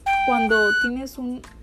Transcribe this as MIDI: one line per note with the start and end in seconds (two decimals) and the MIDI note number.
0.06 0.49 79
0.50 0.85 90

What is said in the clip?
cuando tienes un